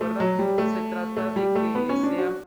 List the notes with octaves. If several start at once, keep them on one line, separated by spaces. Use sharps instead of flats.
A3
F#3
G3
A3
A3
G3
A3
B3
C#4
D4
F#4